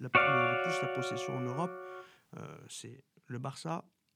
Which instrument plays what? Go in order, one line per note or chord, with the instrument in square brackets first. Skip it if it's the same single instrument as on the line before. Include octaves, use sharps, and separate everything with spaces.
[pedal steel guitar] F#4 C#5 D5 F5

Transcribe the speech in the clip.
le, plus la possession en Europe, euh, c'est le Barça,